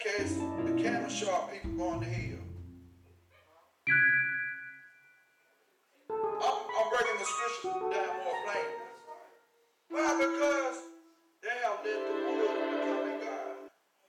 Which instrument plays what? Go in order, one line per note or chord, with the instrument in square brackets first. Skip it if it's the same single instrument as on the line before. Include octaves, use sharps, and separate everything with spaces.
[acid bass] F#2 [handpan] C#4 E4 [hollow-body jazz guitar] D#4
[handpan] A#3 D5 D#5 [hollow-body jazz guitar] A5
[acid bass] B2 [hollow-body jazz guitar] E4 F4
[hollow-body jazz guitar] G#3 C#4 G4 [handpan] F5
[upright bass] E4
A#2
F2
[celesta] F#6 G#6 B6 D7
[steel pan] A4
G#4
B5
C#6
D#6
F#4
A4
A5
A#5
A#4
[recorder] E4
[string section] D4 E4 G4 A4 C5 E5